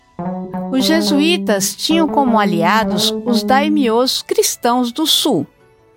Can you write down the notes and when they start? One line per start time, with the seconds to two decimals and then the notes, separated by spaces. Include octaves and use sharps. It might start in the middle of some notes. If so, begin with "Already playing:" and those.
0.19 F3
0.25 F#3
0.54 F#3
0.80 G3
0.93 G#3
1.07 G3
1.91 G3
2.08 A3
2.27 G#3
2.82 G3
2.91 G#3
3.00 A3
3.28 G#3